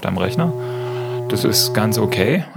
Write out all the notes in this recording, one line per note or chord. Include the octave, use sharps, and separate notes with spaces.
B2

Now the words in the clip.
deinem Rechner. Das ist ganz okay.